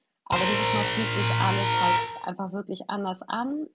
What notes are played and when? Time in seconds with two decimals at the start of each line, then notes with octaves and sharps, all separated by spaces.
0.33 A#4 C5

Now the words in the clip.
Aber dieses Mal fühlt sich alles halt einfach wirklich anders an.